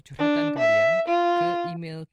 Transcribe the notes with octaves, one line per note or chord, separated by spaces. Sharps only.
D4
E5
F4